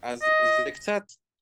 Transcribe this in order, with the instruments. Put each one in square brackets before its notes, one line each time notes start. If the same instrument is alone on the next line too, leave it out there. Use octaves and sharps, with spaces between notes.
[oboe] D#5